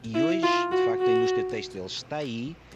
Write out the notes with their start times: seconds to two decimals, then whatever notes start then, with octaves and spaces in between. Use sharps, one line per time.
0.14 E4
0.43 F4
0.72 F#4
1.00 F#4